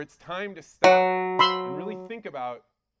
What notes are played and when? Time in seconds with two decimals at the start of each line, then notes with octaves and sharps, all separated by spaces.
0.84 F#3 F#5
1.39 B5 C6 E6